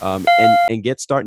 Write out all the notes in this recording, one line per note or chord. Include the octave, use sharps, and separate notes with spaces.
F5
F5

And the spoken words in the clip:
um, and and get started.